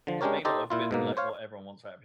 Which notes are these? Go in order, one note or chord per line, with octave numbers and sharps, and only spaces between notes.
D3 F3
G#3 C#4 D4 G4 A#4 C#5
D#4 G4 A4 C5 D5 D#5
A#2 E4 F4
G#2 B2 A#3
C5 C#5 F5